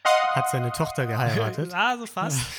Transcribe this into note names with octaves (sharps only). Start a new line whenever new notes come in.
D#5 F5 F#5 C6 D#6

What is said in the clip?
hat seine Tochter geheiratet. ah, so fast.